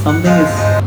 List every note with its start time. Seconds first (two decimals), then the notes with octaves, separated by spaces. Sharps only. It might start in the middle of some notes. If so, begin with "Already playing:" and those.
0.09 F#5
0.25 F3 G#3 D#4 F5
0.57 F3 G#3 D#4 D#5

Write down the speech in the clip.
something is